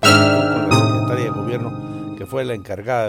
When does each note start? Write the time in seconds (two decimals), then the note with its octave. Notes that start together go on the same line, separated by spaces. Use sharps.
0.03 G#2 D#3 D4 E5 E6 F6
0.71 A2 C3 D#6